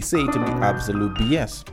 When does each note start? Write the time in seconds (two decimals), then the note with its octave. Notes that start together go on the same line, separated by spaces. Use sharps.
0.15 D#6
0.28 D4
0.42 B2
0.63 G6
0.95 D#6
1.16 F7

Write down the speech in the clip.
say to be absolute BS.